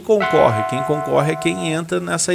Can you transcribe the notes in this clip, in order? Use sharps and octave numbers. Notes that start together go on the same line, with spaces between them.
E5 F#5 C6